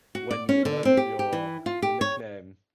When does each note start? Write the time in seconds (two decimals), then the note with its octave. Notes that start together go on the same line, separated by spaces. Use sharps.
0.15 F#4
0.31 D5
0.49 C#4
0.65 D3
0.85 C4
0.97 G4
1.19 G4
1.33 E3
1.66 F4
1.82 G4
2.01 C#5